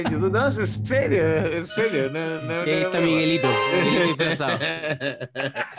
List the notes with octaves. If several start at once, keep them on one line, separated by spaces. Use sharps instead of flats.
D1 G#2 A#3
D#5 F#6
D#5
C5 E6
G#4 A4 D5 G5 A#5 C6